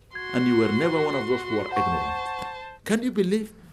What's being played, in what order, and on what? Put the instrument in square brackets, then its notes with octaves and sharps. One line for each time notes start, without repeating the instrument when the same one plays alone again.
[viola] F#4 C6 [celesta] G#6
[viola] C5 A5 [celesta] F#5 C#6